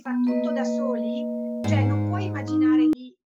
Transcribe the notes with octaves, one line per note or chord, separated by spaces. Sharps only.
B3
A#3 B4 D#5
G#2
D#4